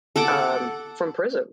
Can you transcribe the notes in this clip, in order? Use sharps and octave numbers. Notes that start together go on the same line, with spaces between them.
A4 F#5 D6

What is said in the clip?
um, from prison.